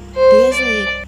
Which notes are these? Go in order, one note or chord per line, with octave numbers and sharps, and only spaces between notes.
C5
D5